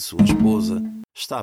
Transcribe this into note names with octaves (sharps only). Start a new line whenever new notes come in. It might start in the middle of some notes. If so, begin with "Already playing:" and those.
G#3
D#4
A3